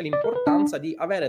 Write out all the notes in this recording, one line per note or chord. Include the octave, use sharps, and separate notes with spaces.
D5
A#4
B4
D4